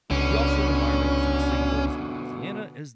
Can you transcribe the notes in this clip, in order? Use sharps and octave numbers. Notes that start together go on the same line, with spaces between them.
C#2 B2 D3 C#4 D4